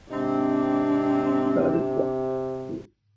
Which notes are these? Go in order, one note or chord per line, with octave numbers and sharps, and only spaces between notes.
G#2 C3 C4 D4 D#4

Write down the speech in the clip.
Ça va de soi.